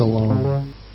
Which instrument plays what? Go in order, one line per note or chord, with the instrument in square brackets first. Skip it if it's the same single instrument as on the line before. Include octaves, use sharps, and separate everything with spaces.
[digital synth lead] C3
C#3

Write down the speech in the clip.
alone.